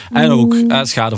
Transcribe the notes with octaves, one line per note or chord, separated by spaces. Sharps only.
A#3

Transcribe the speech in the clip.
En ook schade